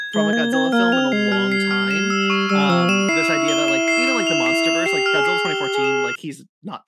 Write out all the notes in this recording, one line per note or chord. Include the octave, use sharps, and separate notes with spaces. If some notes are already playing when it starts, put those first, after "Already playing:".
Already playing: G#6
G#3 G7
A#3 G#6
C4 G#6
A#3 F6
C4 F7
G#3 C7
G3 F6
C7
F6
E7
E6
C#6
G3 E6
F3 E6
G3 E7
E4 C7
E7
G7
E7
C7
E7
F7
C7
F7
G4 C7
F6
G#4
C7
G4 G7
G7
G#4
E7